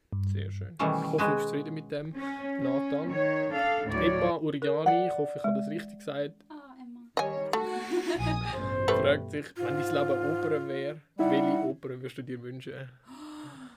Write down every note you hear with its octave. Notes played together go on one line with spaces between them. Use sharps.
G2
B2 D#3 E3 G3 A3 C#4
G#3 F#4 B4 G#5
C#4
C#4
D#3 C#5
D4 A4 F5
D2 A2 F#3 C#5 D5
A#4
D5 F#5
G#3
D#3 G3 C#5 D#5 G#5
A3 F#4
A#1 G#5 D#6
A1 G2 B2 C5
G3 A3 B4
G#2 F4
G3 D#4 E4 E5 F#5